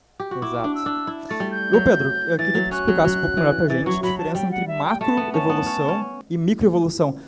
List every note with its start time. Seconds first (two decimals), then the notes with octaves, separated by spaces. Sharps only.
0.20 G4
0.31 F#4
0.42 E4 D6
0.64 D4
0.75 E6
0.86 D4
1.07 E4
1.29 A3 A6
1.40 G3
1.51 G6
1.73 F#3
2.39 E3 A6
2.55 F#3
2.71 C#4 F#6
2.88 F#3
3.04 F#3
3.37 E3
3.69 E3 A6
3.86 F#3 C#6
4.03 F#3 B5
4.18 A5
4.35 G3 G5
4.51 F#5
4.68 E5
4.85 G5
5.01 A3 A5
5.17 B3
5.34 C#4 A5
5.50 B3
5.66 C#4
5.88 C#4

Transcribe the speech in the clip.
Exato. Ô Pedro, eu queria que tu explicasse um pouco melhor para a gente a diferença entre macroevolução e microevolução.